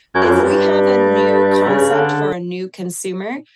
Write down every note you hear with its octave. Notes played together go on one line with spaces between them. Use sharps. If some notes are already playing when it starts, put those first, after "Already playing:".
F#2
F2
F#2
G2
C#3
D3